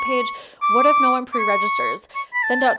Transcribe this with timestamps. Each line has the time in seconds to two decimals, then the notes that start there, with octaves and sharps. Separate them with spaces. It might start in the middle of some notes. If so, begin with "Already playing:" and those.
Already playing: C#6
0.62 D6
1.33 D6
1.39 C#6
2.15 C#6
2.34 B5
2.43 A5